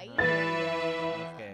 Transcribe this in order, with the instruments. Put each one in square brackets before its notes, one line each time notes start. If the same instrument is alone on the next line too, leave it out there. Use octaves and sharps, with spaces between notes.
[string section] E3 B4 E5 [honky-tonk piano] A6